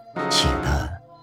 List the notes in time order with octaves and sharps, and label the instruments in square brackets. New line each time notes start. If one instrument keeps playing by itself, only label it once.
[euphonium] C#3 [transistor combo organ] F3 F#3 [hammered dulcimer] D#4 A4 [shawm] D#5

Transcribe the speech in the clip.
写得